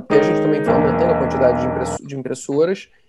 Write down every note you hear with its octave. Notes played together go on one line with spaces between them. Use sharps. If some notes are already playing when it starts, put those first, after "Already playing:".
D#3 G#3 C#4 D#4
E1 B1 A#3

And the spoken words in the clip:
Porque a gente também foi aumentando a quantidade de, de impressoras,